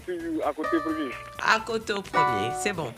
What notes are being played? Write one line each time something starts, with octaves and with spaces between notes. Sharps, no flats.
D5 D#5
F#4 D5 F#5 B5